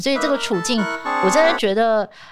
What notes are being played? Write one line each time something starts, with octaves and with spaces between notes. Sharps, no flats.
A#3 D#4 B4 E5
A#4
A4 A5
E4 A#4 C#6 F#6
C4 D4 G#4 A5 C#6
A#3 C4 G4 C#5 F#5 B5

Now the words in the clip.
所以这个处境，我真的觉得